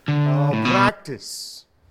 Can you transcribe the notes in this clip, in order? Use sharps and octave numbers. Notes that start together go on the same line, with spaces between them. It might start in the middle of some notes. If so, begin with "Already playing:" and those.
D3
A2
B2